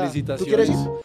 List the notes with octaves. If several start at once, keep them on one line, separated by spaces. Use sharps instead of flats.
D#1
A#4
F#2
C#2
A#4